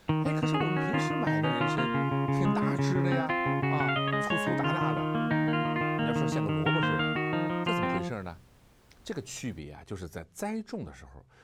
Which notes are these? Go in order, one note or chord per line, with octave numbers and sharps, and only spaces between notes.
D#3
D#3
D#3
G#4
D#3 F#4
C#4
D#3 F4
D#3
D#3 D#4
C#4 D#4
D#3 F4
A#3 F4
C#3
C#3
C#3
G#3
C#3
C#3
C#3
C4
C4 F4
C#3
C#3 F#4
C#3 F#5
F5
C#3 D#5
C#5
G#3 D#5
G#3 C#5
C#3 D#4
D#3 F4
D#3
D#3
A#3
D#3 D#4
A#3
F4
D#3
D#3 F4
A#3
D#3
D#3
D#3
D#3 A#4
A#3 C5
D#3 F5
D#3 F#4
F3 D#4
F3
F3 F4
C4